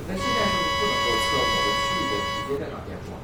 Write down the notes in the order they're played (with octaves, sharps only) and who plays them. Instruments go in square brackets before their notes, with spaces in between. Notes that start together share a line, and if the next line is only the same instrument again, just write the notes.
[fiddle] C#5 B5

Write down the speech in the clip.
那现在是不是不能够测某个区域的直接的脑电波？